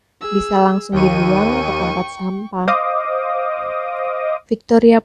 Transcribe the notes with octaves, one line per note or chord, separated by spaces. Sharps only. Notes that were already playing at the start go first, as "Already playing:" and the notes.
G#4 E6
D#2 G5 C#6 D#7
C5 D#5 F5 D6 D#6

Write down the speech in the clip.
bisa langsung dibuang ke tempat sampah. Victoria